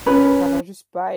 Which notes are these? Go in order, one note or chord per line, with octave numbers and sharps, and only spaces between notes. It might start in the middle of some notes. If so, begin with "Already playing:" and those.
C#4 B4